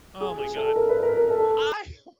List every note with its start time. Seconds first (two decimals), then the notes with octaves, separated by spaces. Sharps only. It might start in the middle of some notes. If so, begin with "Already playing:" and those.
0.21 G#4
0.39 G#4
0.57 A4
0.76 A#4
0.89 B4
1.03 A#4
1.17 A#4
1.30 A4